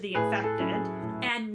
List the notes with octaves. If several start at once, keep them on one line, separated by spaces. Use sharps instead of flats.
A2 G#4 B4
A4
F#3 C#4 E4
G#4
A2